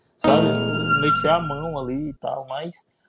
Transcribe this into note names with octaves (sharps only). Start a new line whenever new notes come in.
D#1 E3 G#3 A3 B3 D#4 F6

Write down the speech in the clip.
Sabe, eu meti a mão ali e tal, mas.